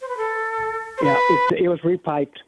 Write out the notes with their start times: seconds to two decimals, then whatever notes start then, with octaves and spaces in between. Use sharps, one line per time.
0.01 C5
0.08 B4
0.17 A4
0.97 C5
1.03 B4